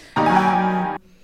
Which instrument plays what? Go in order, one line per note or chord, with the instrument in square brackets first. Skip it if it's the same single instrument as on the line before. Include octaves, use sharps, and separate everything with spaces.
[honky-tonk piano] G2 D#3 G3 A#3 D#4 A#5
G#5
G5
G#5